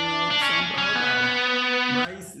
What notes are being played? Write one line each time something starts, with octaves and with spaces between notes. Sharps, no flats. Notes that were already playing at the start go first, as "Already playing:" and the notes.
Already playing: D4
D4
C#4
C#4
B3